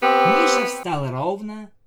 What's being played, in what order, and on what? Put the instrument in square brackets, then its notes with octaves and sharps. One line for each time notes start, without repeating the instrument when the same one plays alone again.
[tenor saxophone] B3 [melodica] C4 G4